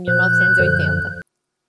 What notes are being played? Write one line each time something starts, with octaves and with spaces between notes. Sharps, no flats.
A#2 F3 F#6 G6
F#2 D3 F3